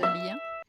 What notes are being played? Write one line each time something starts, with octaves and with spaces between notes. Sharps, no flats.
E5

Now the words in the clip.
Un lien